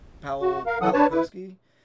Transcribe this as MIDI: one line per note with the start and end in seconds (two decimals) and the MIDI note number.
0.41 0.62 66
0.66 0.79 70
0.66 0.79 77
0.81 0.90 52
0.81 0.90 54
0.81 0.90 69
0.81 0.90 78
0.81 0.90 87
0.93 1.07 62
0.93 1.07 71
0.93 1.07 73
0.93 1.07 81
1.11 1.24 64
1.11 1.24 71